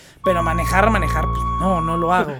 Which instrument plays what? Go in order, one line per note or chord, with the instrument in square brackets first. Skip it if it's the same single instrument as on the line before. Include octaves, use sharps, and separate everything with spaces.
[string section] A#1 [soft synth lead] C#6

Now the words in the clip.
pero manejar, manejar, pues no, no lo hago.